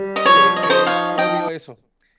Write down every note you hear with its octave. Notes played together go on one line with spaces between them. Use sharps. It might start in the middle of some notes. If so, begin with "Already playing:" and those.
Already playing: G3
D#5
F3 C#5
D#5
C#5
D#4 C5 D#5
C#5 F5
F3 D#5 G5